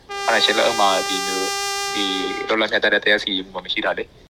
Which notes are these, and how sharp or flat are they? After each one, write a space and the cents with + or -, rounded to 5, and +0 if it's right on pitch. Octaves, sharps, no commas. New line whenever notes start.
G4 +30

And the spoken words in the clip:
အနာရှယ်လောက်မှဒီမျိုးဒီလောလောဆယ်တဲ့တရားစီမှုမရှိတာလေ